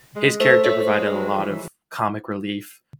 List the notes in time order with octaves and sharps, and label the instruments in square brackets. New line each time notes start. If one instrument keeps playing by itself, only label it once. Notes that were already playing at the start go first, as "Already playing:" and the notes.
[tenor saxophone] G#3
[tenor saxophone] A3 [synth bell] C5
[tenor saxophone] A3 [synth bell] C#5
[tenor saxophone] G#3
F#3
E3
E3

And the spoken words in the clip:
His character provided a lot of comic relief